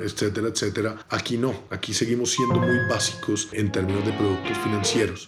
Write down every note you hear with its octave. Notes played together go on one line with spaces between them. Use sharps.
C6
G#2 B2 F3 C5
G#6
E3 C#4
A3 A#4
F#4
G#3 F4 D7
G3 B3 A4 A#4